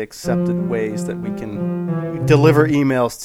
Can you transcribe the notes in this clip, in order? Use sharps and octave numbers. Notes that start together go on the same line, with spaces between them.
F3
G3
F3
G3
F3
E3
C3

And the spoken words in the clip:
accepted ways that we can deliver emails